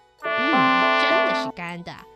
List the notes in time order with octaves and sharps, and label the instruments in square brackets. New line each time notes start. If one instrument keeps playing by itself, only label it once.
[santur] A3 [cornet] D4
[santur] C4
A3
A3